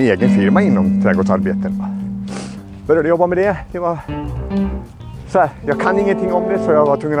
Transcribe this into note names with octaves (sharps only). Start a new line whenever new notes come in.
G3 A#3 B4
D3
B1
C2
G3
C2
C3 F#3 A3